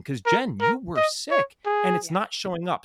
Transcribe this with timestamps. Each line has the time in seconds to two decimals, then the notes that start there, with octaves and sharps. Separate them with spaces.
0.26 A#4
0.61 A#4
0.96 D#5
1.31 C#5
1.66 G#4